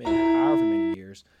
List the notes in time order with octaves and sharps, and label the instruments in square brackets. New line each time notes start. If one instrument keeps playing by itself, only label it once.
[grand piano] E4 A#5